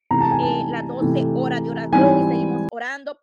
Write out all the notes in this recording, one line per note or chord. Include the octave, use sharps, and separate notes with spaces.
C3 E3 A3 A#5
A5
G#5
A5
C3 E3 A3
G#2 E3 G3 C4 G#5